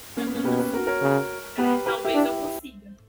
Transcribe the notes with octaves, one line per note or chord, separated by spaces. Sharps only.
A#3 C#4
B3
A#3 C#4
B2 G4 B4
G4 B4
F#4 A#4
A#4 C#5
C#3
B3 G4 B4
G4 B4
E4 G4
D4